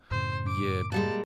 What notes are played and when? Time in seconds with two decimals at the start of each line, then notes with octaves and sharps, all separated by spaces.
0.11 F#2 A2 C#3 C5
0.47 D6
0.92 A#2 G3 G#3 A5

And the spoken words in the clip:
je